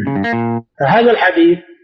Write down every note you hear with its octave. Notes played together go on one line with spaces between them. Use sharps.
C#3
G2
A#3
A#2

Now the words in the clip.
فهذا الحديث